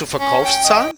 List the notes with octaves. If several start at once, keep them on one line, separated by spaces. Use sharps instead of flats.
C#4
G5
D#5